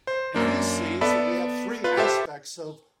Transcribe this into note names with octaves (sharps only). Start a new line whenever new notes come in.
C5
F#2 A#3 D4
B3 A4 D5 E5 A5 B5
F4 B4
G4 A4 C5 E5